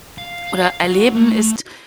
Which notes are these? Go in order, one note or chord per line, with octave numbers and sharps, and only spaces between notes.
F5
F#3
A3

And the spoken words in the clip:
oder erleben, ist